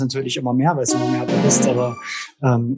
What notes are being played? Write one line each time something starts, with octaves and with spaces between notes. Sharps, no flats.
D#4 F#4
C3 F3 G3 G#3 A#3 D4
D6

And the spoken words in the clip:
natürlich immer mehr, weil es immer mehr bewusstere ähm,